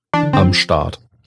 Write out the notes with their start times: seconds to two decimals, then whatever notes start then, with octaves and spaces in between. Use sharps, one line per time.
0.13 E3 D4
0.23 D3
0.33 D3 C4
0.44 F3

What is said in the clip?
am Start.